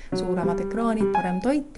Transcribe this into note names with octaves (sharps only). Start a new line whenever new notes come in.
F#3
G3
G3
G#5